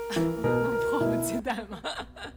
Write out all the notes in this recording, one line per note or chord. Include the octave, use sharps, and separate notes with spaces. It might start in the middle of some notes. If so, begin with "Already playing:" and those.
Already playing: A#4
E3
B2 A#4
A#4
B2 E4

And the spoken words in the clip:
有那么迫不及待吗？